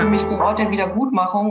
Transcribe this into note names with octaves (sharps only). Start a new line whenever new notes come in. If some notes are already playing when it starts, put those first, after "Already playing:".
Already playing: E1 E2 E3 A4
G4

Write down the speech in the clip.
für mich der Ort der Wiedergutmachung.